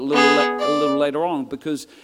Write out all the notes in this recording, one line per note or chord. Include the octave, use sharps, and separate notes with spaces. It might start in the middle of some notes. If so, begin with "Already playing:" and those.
B3 G#4
D5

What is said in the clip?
a little, a little later on because